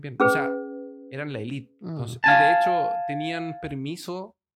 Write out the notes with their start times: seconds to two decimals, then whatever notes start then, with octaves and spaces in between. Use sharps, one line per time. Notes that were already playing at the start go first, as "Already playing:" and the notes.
0.20 C#4 G#4 B4
2.24 F5 G#5 A5